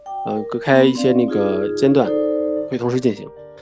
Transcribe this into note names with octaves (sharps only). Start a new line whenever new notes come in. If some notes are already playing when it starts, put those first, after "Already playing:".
G5
A#4
B3
C4 D4 D5 F5
D#4 F4 G#4
D#4 A4 C5 D5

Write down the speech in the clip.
呃，隔开一些那个间断，会同时进行。